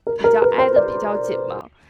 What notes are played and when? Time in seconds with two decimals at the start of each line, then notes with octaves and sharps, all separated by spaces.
0.07 A#4
0.24 A#4
0.42 B4
0.58 C5
0.76 D5